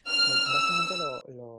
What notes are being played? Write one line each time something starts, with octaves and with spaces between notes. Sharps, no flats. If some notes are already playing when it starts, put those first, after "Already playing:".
F6
E6